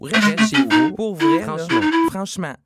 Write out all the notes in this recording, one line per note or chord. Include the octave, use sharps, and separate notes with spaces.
A3
G#3
A3
C#4
D#4
E4
E4
D#4
E4